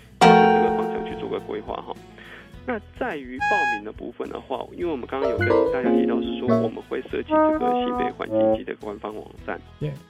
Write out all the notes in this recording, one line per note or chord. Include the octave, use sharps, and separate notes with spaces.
F3 A3 F#4 A#4 G5
G#5
A#4 D5 E5
G2 F4 F#6 C7
E4 A4 A#4 C5 D5 B5
B4
A#3 C4 C#4 F4 G#4
A#2 A#3 C#5 E5
D#4
B3
A2